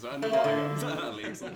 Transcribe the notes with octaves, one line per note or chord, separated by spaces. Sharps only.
A3
A#3
D3